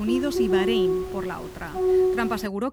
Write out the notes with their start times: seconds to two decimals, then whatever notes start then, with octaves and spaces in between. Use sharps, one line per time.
0.07 F4
0.35 F#4
0.48 F#4
1.74 F#4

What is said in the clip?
Unidos y Bahrein, por la otra. Trump aseguró